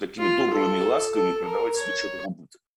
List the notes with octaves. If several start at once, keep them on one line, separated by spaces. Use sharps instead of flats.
F4
A4
A4
A#4
C#5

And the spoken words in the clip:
такими добрыми и ласковыми продавать себе что-то в убыток?